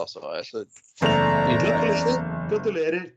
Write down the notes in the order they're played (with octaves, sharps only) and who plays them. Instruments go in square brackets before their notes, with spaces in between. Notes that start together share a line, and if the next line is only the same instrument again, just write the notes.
[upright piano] F#1 A3 F7 [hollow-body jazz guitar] E2 [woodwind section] D5 A#5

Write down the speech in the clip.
altså. Er så. Gratulerer, gratulerer